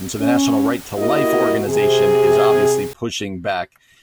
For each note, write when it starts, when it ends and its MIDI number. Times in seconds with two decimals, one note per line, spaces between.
0.20 0.73 61
0.97 1.60 58
0.97 1.60 64
0.97 1.60 66
0.97 1.60 67
0.97 1.60 70
0.97 1.60 75
1.67 2.91 48
1.67 2.91 68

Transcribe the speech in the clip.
And so the National Right to Life organization is obviously pushing back